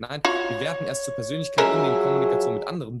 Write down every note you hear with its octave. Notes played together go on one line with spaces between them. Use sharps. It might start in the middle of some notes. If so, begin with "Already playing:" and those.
F4 F#4 C#5
F3 F#3 G#3 C#4 G#4 A#4 E5 E6